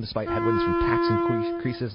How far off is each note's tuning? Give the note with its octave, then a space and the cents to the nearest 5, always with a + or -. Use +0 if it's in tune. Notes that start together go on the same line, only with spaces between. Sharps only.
F4 -40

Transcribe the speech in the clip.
despite headwinds from tax increases